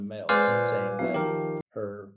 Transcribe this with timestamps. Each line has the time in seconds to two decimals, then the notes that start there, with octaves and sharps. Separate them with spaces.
0.29 G#3 B4 C5 D5 F5 G#5 D6
0.47 A#2
0.99 F#3 B3 E4 F5
1.14 D#3 F3 G4 A#4